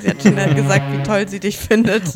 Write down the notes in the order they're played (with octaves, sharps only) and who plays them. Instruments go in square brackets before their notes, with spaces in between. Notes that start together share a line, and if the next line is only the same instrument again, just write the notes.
[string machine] C#3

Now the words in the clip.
Sie hat schon gesagt, wie toll sie dich findet.